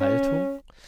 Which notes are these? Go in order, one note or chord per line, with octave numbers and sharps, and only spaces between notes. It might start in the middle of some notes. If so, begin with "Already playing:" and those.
Already playing: C#4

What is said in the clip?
Haltung.